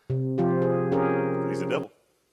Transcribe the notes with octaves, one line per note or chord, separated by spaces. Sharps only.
C3
F3 F4 G4
G#4
C#4 G4 G#4 A#4